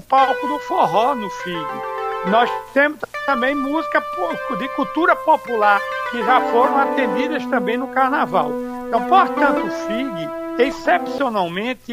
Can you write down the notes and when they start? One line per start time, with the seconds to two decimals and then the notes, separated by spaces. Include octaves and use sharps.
0.18 C5
0.23 B4
1.40 C5
1.54 A4
1.69 G4
1.83 G4
1.98 A4
2.12 A4
2.27 B4
3.14 D5
4.30 C5
5.47 C5
5.62 D5
5.77 D5
5.91 C5
6.06 B4
6.21 A4
6.28 D4
6.35 C4
6.50 C4
6.64 B3
8.97 B3
9.18 C4
9.37 D4
9.56 E4
10.72 E4
10.85 B3
10.92 C4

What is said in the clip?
palco do forró no FIG. Nós temos também música de cultura popular que já foram atendidas também no carnaval. Então, portanto, o FIG, excepcionalmente,